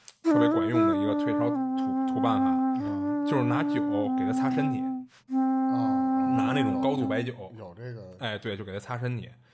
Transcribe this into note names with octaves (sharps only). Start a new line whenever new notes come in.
E4
D4
E4
E4
D4
C4
D4
C4
C4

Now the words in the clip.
特别管用的一个退烧土土办法，就是拿酒给他擦身体。哦，拿那种高度白酒，有这个，哎，对，就给他擦身体，